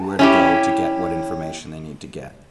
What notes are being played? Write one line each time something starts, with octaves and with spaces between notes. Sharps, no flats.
C#4 E4 G4